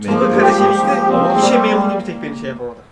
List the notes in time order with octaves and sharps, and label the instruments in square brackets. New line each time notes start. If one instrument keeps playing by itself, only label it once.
[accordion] F3 [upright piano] A#3
[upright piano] G#3
G3
[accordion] G4
[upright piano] G#3
[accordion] F3
C4
[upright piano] G#3
[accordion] G3 [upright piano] A#3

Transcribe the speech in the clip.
Tolga ne Karaçelik'te düşünüyorsun? ama gişe memuru bir tek beni şey yapamadı.